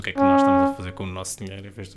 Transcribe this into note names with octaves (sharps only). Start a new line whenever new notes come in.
C#4